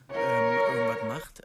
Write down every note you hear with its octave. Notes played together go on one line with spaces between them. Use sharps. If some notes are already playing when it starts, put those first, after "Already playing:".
A#4 C#5